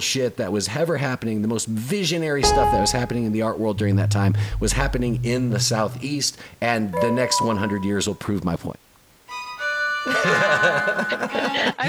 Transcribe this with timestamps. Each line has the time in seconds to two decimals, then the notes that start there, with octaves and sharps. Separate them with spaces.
2.43 D#1 C2 G#4 G#5
3.77 G#2
4.51 F#1
5.06 B2
6.93 B4 D5 B5
9.28 B5 D#6
9.59 D5 F#6
10.23 G#3 F4
11.29 C#4 A5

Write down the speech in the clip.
shit that was ever happening. The most visionary stuff that was happening in the art world during that time was happening in the Southeast. And the next 100 years will prove my point. I